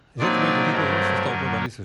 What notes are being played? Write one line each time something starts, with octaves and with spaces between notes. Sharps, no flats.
A#2 F#3 C4 D4 D#4 D5
G2 F#3 A3 C4 A#4
F#2 D3 F#3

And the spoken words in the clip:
Gentilmente aqui conosco está o jornalista